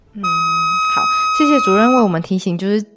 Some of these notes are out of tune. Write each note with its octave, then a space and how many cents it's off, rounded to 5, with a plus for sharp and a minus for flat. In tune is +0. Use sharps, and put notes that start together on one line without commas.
D#6 +35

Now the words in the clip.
嗯，好，谢谢主任为我们提醒，就是。